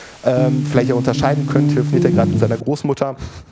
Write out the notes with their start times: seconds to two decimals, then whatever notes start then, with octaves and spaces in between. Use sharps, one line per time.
0.37 D3 D4
0.76 C3 C4
1.15 D3 D4
1.55 D3 D4
1.93 F3 F4
2.13 G2 G3
2.33 A2 A3